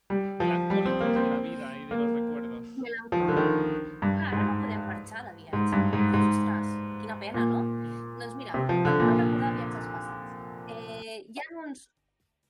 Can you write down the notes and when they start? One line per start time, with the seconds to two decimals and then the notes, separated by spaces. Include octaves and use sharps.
0.10 G3
0.40 F3
0.70 G3
0.86 C4
1.01 A#3
1.16 C4
1.91 A#3
3.12 F3
3.20 D#3
3.28 D3
3.36 D#3
4.02 G2
4.32 G#2
5.53 G#2
5.72 G2
5.93 G#2
6.14 G#2
7.34 A#2
8.54 C3
8.69 F3
8.85 D3
9.00 A#2